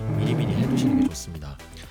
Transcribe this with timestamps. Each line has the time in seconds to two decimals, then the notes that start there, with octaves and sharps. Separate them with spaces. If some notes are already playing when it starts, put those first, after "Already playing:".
Already playing: A2
0.08 D#3
0.23 D3 E3
0.32 D#3
0.37 B2 D3
0.47 E3 F#3
0.57 G#3 A#3
0.67 B3 C#4
0.82 C4 D4